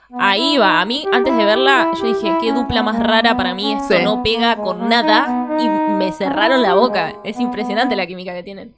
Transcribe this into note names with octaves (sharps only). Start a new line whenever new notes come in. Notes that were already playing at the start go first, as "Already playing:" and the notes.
B3
E4
D#4
G4
D#4
E4
G4
E4
G4
E4
C#4
B3
A#3
A#3
B3
C#4
B3
A#3
G#3
A#3
D#4
B3
D#4
C#4
D#4
E4
E4
G4
A#3
G#3
B3
B3
B3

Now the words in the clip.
Ahí va. A mí, antes de verla, yo dije, qué dupla más rara para mí. Esto Sí. no pega con nada. Y me cerraron la boca. Es impresionante la química que tienen.